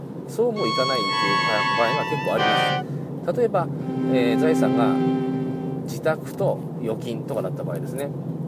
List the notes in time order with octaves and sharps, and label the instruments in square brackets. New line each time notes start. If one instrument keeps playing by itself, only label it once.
[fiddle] C#6
[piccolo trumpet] C#5 [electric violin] A5 B5
[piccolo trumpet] D#4 [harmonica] G4 C5 D5 [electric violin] F#5
[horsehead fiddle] C4 G4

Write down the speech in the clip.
そうもいかないっていう場合が結構あります。例えば、えー、財産が自宅と預金とかだった場合ですね。